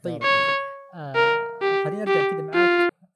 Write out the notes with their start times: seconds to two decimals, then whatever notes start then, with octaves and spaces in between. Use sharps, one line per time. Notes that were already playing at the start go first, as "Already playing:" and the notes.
0.23 C#5
1.15 A#4
1.61 G4
2.07 G4
2.54 F4